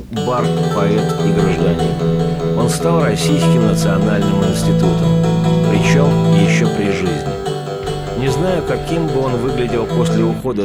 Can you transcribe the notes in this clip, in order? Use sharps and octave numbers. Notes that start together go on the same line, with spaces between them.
D3 D4
E2
F#4
D3
G4
A4
E2
D3 G4
A4
E2 G4
D3 G4
E2
D3 F#4
E2
D3
E2
D3
E2
D3
E2
D4
E3 E4
A2
E3
A2
E3 E4
A2 D4
E3
A2 F#3
E3
A2 F#3
E3 F#3
A2 G3
F#3
E3 G3
A2
G3
E3
G4
F#4
A2
D3 G4
G2
D3 G4
G2
D3 F#4
G2
D3 F#4
G2
D3 G3
G2
D3
G2
D3
G2
D3
G2
E3
A2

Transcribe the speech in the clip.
бард, поэт и гражданин. Он стал Российским национальным институтом, причем еще при жизни. Не знаю, каким бы он выглядел после ухода